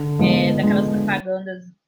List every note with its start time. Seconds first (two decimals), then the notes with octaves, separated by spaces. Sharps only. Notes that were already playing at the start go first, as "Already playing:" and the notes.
Already playing: D3
0.19 F3 G#3 B3 D#4
0.63 D3 G#3